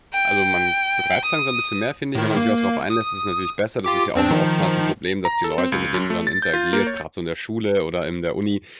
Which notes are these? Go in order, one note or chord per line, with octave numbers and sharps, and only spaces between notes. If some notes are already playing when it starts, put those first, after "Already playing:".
G5
D#6
A2 D#3
A#3
D#6
F4 G4 D6
E2 C4 D4
D#3 F3 D#4
A#5
A4
C4
C#2
F#2
A3
A6
G6
F4
A#3
C#5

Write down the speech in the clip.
also man begreift es langsam ein bisschen mehr, finde ich. Wenn man sich auch darauf einlässt, ist es natürlich besser. Das ist ja auch mal oftmals ein Problem, dass die Leute, mit denen du dann interagierst, gerade so in der Schule oder in der Uni,